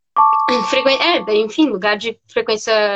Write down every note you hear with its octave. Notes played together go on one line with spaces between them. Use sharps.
A5 C#6 D6